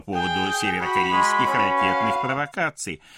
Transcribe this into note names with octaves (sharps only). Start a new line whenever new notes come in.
G#4 G5
F#4 F#5 G5 B5
G#3 F#4 B4
C#4 B5
F5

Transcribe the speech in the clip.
поводу северокорейских ракетных провокаций,